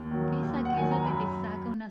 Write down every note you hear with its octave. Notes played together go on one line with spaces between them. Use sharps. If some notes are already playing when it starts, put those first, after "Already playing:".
Already playing: D#2
D#3 F#3
D#2
F#5
D#3 F#3 G#5
A#5
F#2 B5